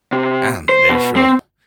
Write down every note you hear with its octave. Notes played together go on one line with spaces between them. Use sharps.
C3
C5
B2
C4